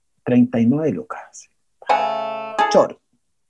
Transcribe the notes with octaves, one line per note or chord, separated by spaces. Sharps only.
C#3 A3 F#5 G#5
G#4 A4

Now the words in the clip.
39 lucas. Chor,